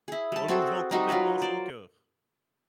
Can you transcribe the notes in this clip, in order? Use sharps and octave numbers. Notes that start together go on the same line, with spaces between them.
E4 G#4
G3 A5
C4 F#4 G#4 A4
G3 C4 D#4 F#4
F#3 F4 A#4 B4
C5 D5